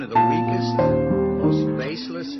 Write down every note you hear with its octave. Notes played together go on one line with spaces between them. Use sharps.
A#2 A5
A#2
D#2 C5
G3
D#3